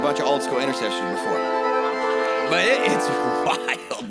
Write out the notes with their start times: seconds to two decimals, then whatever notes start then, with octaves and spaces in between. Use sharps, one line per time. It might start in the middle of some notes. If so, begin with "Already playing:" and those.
Already playing: A3 C4 F4 A4
0.39 C4 F4 A4 A5
0.52 B5
0.64 B5
0.77 C6
1.15 C4 E4 A4 A5
1.34 B5
1.53 A5
1.63 B5
1.72 G5
1.82 F5
1.91 C4 E4 A4 C6
2.67 B3 D4 F4 A4 B5
2.81 A5
2.93 G5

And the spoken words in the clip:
bunch of old school intercessors before but it, it's wild,